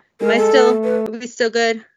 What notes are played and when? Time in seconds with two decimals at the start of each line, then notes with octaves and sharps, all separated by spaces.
0.21 G#3 A#4
0.37 A4
0.53 A3
0.84 B4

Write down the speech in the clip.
am i still are we still good